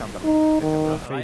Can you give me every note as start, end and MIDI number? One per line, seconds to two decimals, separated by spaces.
0.24 0.57 63
0.62 0.93 51